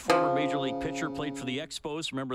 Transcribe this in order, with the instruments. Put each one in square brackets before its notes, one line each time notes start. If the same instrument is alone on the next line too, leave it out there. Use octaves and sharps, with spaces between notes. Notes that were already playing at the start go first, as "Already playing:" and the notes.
[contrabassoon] C#3 [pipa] F3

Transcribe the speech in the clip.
former Major League pitcher, played for the Expos. Remember